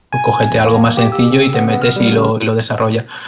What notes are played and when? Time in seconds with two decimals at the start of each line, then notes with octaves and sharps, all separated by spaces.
0.13 G#5
0.50 E2
0.64 A#3
0.82 A#3
0.97 G4
1.12 E6
1.30 C#3
1.54 B3
1.68 B3
1.82 F6
1.96 G3
2.12 C#3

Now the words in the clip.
Cógete algo más sencillo y te metes y lo, y lo desarrollas.